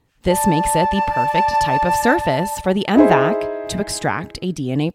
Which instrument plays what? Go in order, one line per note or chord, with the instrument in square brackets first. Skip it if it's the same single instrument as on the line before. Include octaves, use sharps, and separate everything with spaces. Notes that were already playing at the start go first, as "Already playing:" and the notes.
[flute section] D5 A5
[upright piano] D#4 E4 G#4 C5